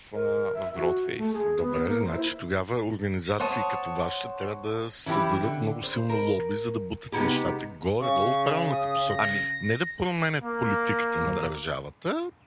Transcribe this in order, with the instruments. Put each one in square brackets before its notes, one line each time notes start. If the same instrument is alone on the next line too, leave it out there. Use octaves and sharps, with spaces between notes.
[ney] A#4
E5
F#4
A3
G#4
B3
A#3
C5
E4
[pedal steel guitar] C5 C#5 F#5 A5 D#6
[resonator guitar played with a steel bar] E3 C#4 E4 G4
D3
C5
A#4
C3 G#3 B3 D#4 E4 G4
[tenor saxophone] C#3 [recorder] C#6
[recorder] D#6
A#6
[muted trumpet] A#3